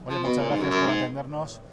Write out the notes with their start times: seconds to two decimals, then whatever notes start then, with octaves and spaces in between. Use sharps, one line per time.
0.09 F3
0.24 B2
0.39 A#2
0.49 G#2
0.59 F#2
0.70 F#2
0.86 G#2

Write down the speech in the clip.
Oye, muchas gracias por atendernos.